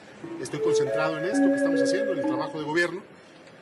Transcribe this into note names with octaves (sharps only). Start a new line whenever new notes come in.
E4
A4
C#5 E5
C#4
B4
D#4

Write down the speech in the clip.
estoy concentrado en esto que estamos haciendo, en el trabajo de gobierno